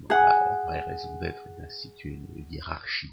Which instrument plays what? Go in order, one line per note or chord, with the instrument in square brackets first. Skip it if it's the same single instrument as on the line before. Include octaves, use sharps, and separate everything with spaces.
[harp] G#4 F#5